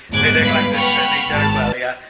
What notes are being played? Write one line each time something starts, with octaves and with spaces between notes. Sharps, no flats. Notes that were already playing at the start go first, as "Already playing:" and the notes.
G1 D2 G#2 D6 F#6 G#6
B4 F5 B5
F#5 G5 B5 C#6 F6
G#1 A5